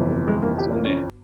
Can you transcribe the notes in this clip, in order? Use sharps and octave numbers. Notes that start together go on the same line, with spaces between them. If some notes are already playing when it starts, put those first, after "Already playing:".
Already playing: G1 F2 C3 E3
G#3
A#3
G4
A#3
C#4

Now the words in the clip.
de definición de,